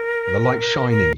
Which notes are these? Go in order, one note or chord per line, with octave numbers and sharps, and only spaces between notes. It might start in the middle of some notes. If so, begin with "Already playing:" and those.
Already playing: A#4
A#4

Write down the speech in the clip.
The light shining.